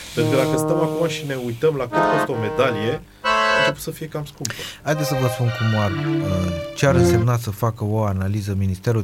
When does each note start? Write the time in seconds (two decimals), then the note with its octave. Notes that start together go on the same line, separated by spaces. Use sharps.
0.15 D#3
1.92 F3 G#3 A3 D#4
2.30 D#3
3.25 A3 C5 C#5 B5 E6 F#6
4.90 C5 D#5 G5
5.44 D6 F6 F#6 A#6
5.86 D3 E4
6.16 D5
6.85 F2 F3 F4 C5